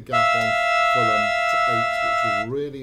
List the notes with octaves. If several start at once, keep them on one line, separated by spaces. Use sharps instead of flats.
E5 F5 E6